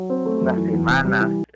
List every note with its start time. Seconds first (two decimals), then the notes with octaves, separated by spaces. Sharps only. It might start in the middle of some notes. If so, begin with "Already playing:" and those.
Already playing: F#3
0.10 C4
0.26 A3
0.41 F#2
0.57 E3
0.73 E2
0.89 C3
1.04 G3
1.20 E3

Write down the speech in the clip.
unas semanas